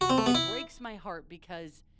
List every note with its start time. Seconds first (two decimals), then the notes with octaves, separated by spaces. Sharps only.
0.01 F#4
0.10 C4
0.18 A3
0.26 B3
0.35 E4